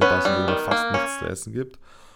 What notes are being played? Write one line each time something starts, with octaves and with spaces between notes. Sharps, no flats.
B3 C#4 B4
G3
D#3
A#3
C#4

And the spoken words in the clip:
in Barcelona fast nichts zu essen gibt.